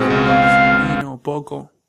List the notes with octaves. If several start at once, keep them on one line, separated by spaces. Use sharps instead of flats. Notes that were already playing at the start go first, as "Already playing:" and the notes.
Already playing: B2 G#3 C4
C#2
C4 F5